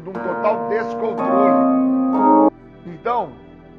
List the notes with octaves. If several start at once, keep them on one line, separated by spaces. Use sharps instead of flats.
A#2
F3 C4 C#5 D#5
G#3 C#4 D#4 A4